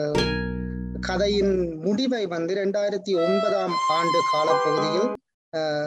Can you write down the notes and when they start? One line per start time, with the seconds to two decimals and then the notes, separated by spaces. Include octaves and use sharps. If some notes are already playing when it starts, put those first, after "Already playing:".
0.15 B1 A#4 G#5
3.15 E5
3.68 C6
4.48 G4 B4 C6
4.77 G#3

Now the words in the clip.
கதையின் முடிவை வந்து இரண்டாயிரத்தி ஒன்பதாம் ஆண்டு காலப்பகுதியில்